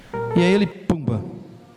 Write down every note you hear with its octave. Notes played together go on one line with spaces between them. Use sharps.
A#2 G3 A#4
A4
A#4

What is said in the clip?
E aí ele, pumba,